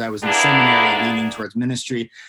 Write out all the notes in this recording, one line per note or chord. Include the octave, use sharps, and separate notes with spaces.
D3 A#3 B3 D4 E4 G#4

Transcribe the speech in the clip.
I was in seminary and leaning towards ministry.